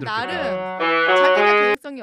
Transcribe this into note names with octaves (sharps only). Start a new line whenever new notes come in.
F#3
E3
F#3
G#3